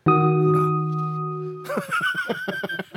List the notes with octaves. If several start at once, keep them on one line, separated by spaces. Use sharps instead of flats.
D#3 F#4 D#6